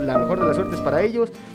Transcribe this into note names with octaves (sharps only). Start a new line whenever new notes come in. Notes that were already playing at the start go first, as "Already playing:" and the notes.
Already playing: D5
F3 A#3 D#5 D#6
G2 D5 D6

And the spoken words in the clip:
la mejor de las suertes para ellos.